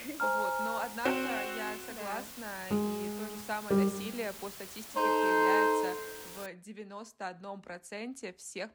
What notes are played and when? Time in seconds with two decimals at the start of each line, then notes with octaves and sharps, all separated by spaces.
0.20 C5 G#5 A#5 F6
1.05 C4 F#4
2.71 G#3
3.71 G3
4.96 D#4 A4 C5